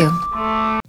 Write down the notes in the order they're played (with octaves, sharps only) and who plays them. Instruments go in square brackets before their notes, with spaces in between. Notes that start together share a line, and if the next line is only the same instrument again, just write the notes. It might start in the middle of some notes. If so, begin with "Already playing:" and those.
Already playing: [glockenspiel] D6
[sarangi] A3 [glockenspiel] C6
[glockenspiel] C6
D6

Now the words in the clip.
you.